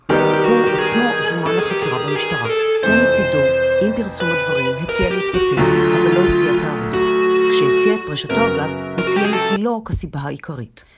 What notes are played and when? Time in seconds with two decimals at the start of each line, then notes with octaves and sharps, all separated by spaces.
0.10 D#3 G3 B3 D#4 G4
0.33 G4
0.44 F#4
0.67 G4
0.78 G#4
1.47 A4
1.59 G#4
1.70 G4
1.83 G#4
2.08 G4
2.15 G#4
2.45 A#4
2.49 A4
2.83 F2 C3 E3 C5
4.20 B4
4.89 A#4
5.11 G4
5.34 F#4
5.57 D2 D3 F#3 A3 F4
6.94 F#4
8.30 F#2 C#3 F#3 B3 A#4
8.99 A#4
9.07 F#4
9.16 G4
9.25 G#4
9.33 A4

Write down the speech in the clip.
הוא עצמו זומן לחקירה במשטרה. הוא מצידו, עם פרסום הדברים, הציע להתפטר, אבל לא הציע תאריך. כשהציע את פרישתו אגב, הוא ציין את גילו כסיבה העיקרית.